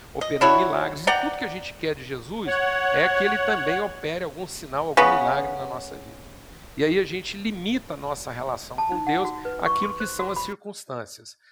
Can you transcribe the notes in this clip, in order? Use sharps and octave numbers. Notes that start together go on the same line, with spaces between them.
D#5
D4 E4 F#4 C#5
D5 F#5 G5 A#5
C#5 F#5
C#3 B3
A5
D#4
F#5
F#4
B4
C#6
C6
C5
F#4
B5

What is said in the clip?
operando milagres, e tudo que a gente quer de Jesus é que ele também opere algum sinal, algum milagre na nossa vida. E aí a gente limita a nossa relação com Deus àquilo que são as circunstâncias.